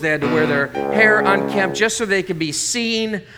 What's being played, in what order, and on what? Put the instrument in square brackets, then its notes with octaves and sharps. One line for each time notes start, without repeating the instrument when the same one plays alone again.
[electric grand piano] A#1 B2 B3
[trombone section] C#2 [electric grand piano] G5